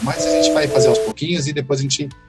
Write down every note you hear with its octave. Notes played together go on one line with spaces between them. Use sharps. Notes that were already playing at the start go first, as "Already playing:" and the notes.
D#4 B4 C5 D5 E5
A4 E5